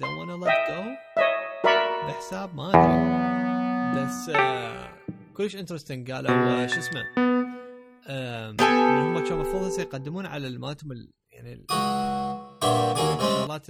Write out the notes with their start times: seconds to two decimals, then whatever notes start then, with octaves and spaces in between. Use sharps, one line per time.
0.03 C6
0.46 D#5 E5 G5
1.17 C#5 D#5 E5
1.64 F#4 A#4 D5 E5 B5 C#6
2.74 E2 F#3 B3
4.35 G4 A4
6.28 B2
6.72 A6
7.17 B3
8.59 B3 G4 A4 G#5
11.69 C#2 F#3 F#4 D#6
12.62 G2 A#2 F#3 E5 G5 D6
12.95 D#2 F#3 A#3 G#4 G#5 D6
13.19 C3 G3 G#3 C4 C#4